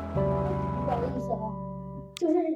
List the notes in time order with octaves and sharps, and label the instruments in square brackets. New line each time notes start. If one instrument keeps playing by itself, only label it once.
[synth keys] C2 C#3 F#3 G4 D5 B5